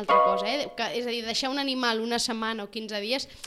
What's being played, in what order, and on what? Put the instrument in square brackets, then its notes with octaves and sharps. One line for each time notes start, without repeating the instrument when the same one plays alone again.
[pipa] B4 D#5 F5 C#6